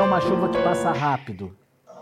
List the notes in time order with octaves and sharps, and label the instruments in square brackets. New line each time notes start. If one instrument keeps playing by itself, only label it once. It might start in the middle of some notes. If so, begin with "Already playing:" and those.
Already playing: [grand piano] C5 D5
A2 F3 A#3
B4 C#5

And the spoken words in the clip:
uma chuva que passa rápido?